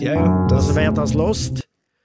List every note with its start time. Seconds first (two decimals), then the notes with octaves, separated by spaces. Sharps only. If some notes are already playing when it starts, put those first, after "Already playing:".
Already playing: D3
0.15 F#2
0.46 E1
0.77 D2
1.08 E1
1.40 C3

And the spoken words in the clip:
Ja, ja, also wer das lost